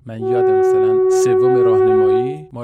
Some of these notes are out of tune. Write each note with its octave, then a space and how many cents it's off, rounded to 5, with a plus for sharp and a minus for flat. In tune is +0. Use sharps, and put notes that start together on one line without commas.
F#4 +20